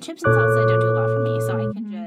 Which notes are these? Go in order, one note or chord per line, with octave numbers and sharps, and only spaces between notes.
A#2 A4 C#5 D6 F#6